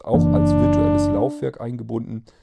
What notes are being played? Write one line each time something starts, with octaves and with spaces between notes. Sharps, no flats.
F#1 E3 A#3 D4